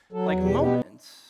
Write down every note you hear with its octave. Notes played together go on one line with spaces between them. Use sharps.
F#3 A4
E2
B2 G4
B3 G4